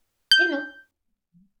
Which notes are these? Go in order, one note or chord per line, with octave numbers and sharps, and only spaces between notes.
G6